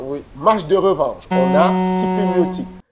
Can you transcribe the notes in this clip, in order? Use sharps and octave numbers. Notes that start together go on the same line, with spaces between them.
F#3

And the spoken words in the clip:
Oui. Match de revanche. On a Stipe Miocic,